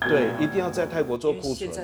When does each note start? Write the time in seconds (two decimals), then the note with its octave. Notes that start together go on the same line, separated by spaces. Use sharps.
0.02 F1 B2 G#6 G7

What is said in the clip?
对，一定要在泰国做库存现在。